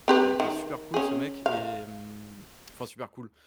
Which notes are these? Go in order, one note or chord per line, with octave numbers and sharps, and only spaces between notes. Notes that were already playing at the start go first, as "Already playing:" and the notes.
C4 G4 B4
D#3
C#4 G#4
F5